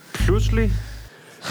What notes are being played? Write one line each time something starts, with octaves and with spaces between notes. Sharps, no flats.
G#1 B2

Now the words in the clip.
Pludselig